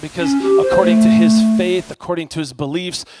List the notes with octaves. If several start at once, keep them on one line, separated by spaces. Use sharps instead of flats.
C#4
G4
C5
A3